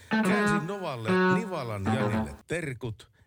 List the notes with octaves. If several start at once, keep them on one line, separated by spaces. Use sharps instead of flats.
A3
F#3
G#3
F#3
A2
G#2
A2